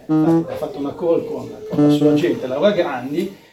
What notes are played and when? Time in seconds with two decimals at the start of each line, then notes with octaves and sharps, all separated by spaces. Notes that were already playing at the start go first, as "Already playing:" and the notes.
0.09 D#3
0.26 E3
1.78 D3
2.01 D3